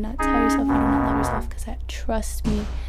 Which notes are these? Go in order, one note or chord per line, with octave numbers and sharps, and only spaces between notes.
C#4 D#4 G#4
D#2 B2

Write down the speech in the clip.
not tell yourself you do not love yourself because that trust me